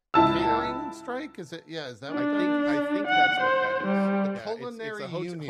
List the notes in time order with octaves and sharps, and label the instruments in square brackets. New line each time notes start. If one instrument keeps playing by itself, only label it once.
[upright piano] C#2 E4 A5 E6
[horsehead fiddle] D4
F#5
C5
G3